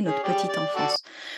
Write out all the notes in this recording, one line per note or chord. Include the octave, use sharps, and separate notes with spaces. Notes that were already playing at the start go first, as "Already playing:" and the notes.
C#4 G#4
G4 D5 G5
D5
F#4 A4 D5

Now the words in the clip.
notre petite enfance,